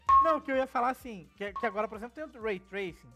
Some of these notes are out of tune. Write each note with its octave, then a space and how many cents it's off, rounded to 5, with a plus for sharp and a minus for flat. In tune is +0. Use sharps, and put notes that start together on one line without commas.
C#6 -35
C#6 -20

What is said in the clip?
Não, que eu ia falar assim, que, que agora, por exemplo, tem o Ray Tracing.